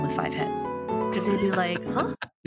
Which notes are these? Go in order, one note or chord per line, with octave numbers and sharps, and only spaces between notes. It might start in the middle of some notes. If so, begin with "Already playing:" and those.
Already playing: F2 D3 F#3 A3 C#4 A4 A5
G#4 G#5
B4 B5
A2 F#3 A3 A4 A5
B4 B5
B4 B5
B4 B5
F2 D3 G#3 B3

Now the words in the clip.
with five heads because they'd be like, huh?